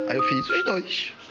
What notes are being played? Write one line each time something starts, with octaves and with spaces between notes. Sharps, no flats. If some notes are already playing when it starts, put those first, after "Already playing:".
Already playing: D#4 C5
D#6
F6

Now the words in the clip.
Aí eu fiz os dois.